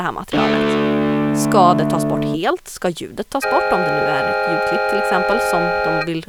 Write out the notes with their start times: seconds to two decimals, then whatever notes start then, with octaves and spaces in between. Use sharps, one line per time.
0.34 D3 A3
3.43 G#4 C5 D#5 G5 G#5 F6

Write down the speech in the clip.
det här materialet? Ska det tas bort helt? Ska ljudet tas bort om det nu är ett ljudklipp till exempel som de vill